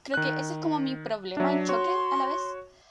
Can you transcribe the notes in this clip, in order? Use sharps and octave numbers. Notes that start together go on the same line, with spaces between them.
D#3 F#6
F#3 D4 E5
F#4 C#5 C6 C#6